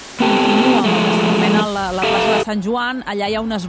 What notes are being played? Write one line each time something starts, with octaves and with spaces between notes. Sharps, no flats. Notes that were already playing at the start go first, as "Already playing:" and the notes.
B3 C4 G4 A4
F3 G#3 A3
G4 A4 E5 F5